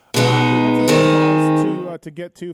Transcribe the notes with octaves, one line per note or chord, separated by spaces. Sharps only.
B2 G#3 B3 D#4
D#3 G#3 C4